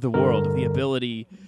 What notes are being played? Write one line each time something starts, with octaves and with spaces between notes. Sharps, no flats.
G2 D3 A#4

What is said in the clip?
the world, of the ability